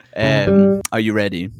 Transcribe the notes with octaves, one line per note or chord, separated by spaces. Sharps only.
C#3
G3